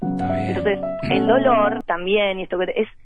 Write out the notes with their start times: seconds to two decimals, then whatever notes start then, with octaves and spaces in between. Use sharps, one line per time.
0.02 C#3 F#3 B3 F#5
0.20 F#5
0.30 E5
0.37 F#5
0.55 D5
0.83 E5
1.09 B2 A3 C#4 F#5
1.27 E5
1.46 E5
1.64 F#5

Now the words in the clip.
Está bien. Entonces, el dolor también, y esto que es